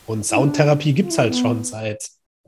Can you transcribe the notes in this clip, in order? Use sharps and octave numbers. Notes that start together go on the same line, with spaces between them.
E4
D4
F4
E4
B3